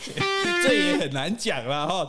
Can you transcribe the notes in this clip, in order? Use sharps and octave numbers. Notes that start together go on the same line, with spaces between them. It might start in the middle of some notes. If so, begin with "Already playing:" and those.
G4
F4
D4